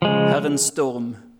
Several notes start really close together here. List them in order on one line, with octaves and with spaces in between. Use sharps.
F3 G#3 C#3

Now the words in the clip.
Herrens storm,